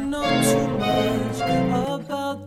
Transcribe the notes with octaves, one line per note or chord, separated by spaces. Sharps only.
C3 D#3 A3 C4 C#5 F5
A#2 A3 C4 D#5 F#5
C3 F#3 A3 C4 C#5 F5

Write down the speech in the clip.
know too much about